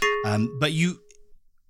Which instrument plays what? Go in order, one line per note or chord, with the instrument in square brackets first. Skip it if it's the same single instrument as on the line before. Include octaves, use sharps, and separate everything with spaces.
[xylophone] G#4 C#6 A6 A#6 C7 D#7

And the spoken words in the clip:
Um, but you